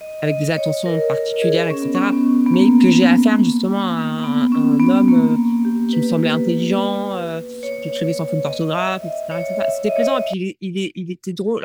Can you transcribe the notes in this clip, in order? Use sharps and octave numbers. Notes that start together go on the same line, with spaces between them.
D#5
D#5
C#5
A#4
A#4
G#4
C#4
B3
C#4
B3
B3
A#3
B3
C#4
B3
A#3
G4
B4
C#5
C#5
D#5
E5
D#5
C#5
E5
D#5
C#5
D#5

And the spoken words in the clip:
avec des attentions particulières, etc. Mais que j'ai affaire justement à un, un homme euh, qui me semblait intelligent, euh, qui écrivait sans faute d'orthographe, etc., etc. C'était plaisant. Et puis il, il, est, il était drôle.